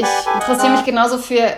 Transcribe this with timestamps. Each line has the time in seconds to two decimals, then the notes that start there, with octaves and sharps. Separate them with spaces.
0.02 G4 B4 D5 F#5 G#5
0.26 G4 A4 B4 G#5
0.39 D#5 F#5 G#5
0.58 G#3 C4 F#6